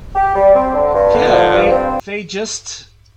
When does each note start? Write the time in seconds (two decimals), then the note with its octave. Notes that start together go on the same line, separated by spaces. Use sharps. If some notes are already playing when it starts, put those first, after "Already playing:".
0.16 G4
0.35 G3
0.55 C4
0.74 D3
0.94 G2
1.13 D3
1.32 F3
1.52 G2
1.71 C4